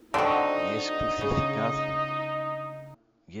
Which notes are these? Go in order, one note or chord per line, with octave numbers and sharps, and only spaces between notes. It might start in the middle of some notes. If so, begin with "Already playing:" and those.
D3 C4 D#4 F#4 D#5
C#3